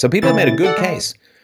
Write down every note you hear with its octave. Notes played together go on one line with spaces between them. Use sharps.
C#3 E3 E4 A6
A4 D5 F#5
G#3